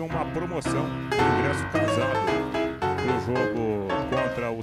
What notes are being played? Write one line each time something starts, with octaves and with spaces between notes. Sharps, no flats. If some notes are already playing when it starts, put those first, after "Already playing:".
C#2 C3 E3
C2 C3 E3
G#4
F#1 E2 C3 D#3 F#4 A4
G#1 G#2 E3 D#5
C#5
C5
A4
C2 C3 D#3 E4 G#4
E4 G#4
F#1 F#2 C#3 F#4 A4
G#4
F#4 A4
A1 G#2 D#3 G#4 C5
C#2 C3 D#3 A4 C#5
C#5
C5 D#5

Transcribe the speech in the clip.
uma promoção, um ingresso casado para o jogo contra o